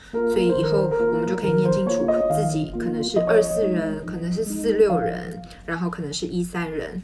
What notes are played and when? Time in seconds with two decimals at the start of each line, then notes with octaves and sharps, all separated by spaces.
0.13 A#3 F4 A#4
0.35 A#4
0.49 C5
0.57 D#3
0.63 A#4
0.77 C5
0.91 A#4
1.00 A#3 F4
1.43 D#3 A#4
1.65 C5
1.86 A#3 F4 C#5
2.08 D#5
2.30 D#3 F5
2.73 A#3 F4
3.16 F3 D#5
3.27 C#5
3.38 D#5
3.59 G#3 D#4
4.03 F3
4.46 G#3 D#4
4.89 F3 F5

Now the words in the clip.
所以以后我们就可以念清楚自己可能是二四人，可能是四六人，然后可能是一三人。